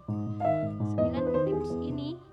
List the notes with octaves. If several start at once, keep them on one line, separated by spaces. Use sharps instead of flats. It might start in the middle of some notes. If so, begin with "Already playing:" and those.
G#2
G#2
F5
D#3 E5
G#2
G#2
E2 D#5
E2 C5
B4
D#3 C5
G4
E2 G#4
E2
C3